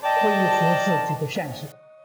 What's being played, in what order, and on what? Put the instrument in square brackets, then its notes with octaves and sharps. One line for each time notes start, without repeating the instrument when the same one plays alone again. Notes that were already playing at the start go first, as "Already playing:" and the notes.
[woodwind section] D5 D#5 G5 A5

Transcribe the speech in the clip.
恢复自己的善心，